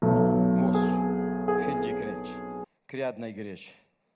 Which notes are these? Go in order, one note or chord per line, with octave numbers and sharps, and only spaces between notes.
B1 B2 F#3 A3
G#4
G#4